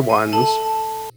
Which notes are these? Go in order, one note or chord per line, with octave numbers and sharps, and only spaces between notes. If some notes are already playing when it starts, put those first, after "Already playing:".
Already playing: E5
G#5
A4 A5